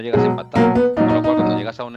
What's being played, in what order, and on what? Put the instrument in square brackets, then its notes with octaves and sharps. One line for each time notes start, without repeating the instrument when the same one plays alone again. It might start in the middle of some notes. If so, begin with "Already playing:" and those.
[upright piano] B2 F#3 G#3
B2 F#3 A#3
B3
A#2 D#4
F#3
D#4
D#4
A#2 F#3